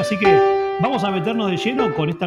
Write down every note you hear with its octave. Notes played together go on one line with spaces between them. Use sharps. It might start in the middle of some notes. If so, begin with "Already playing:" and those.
Already playing: D5
G4
A4